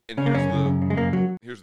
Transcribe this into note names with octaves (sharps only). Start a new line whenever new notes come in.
C#3 C#4
A#3
F#2 C#4
C#3
F#2
C#3
G#3
F#2 A#3
F#3